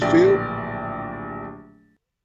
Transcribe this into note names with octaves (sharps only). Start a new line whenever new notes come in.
D1 A#1 G4 D5 E5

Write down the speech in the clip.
field,